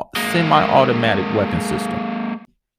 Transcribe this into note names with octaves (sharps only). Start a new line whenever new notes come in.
G#3 A#3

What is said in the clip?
semi-automatic weapon system